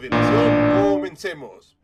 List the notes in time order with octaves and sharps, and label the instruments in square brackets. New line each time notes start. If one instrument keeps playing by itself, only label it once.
[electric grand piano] A1 A#2 [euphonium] D4